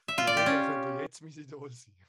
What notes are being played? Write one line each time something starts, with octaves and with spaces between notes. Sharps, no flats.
E5
F4
D5
G4
C#4